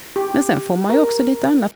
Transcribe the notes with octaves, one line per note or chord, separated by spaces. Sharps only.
G4
A#4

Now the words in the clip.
Men sen får man ju också lite annat.